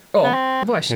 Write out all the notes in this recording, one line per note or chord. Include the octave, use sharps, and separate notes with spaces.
B3
C4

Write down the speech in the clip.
O, właśnie.